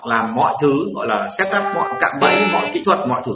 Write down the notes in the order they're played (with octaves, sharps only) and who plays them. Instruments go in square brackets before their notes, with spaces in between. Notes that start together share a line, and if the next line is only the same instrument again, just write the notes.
[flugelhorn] G4
[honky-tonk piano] F#3 G#4 [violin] D4 [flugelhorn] A4